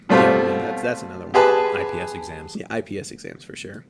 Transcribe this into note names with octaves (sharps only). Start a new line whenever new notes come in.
B2 G3 A3 C4 F4
G4 G#4 B4 A5